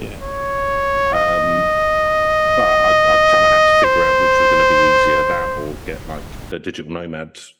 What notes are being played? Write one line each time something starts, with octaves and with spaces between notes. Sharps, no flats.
C#5
D#5
C5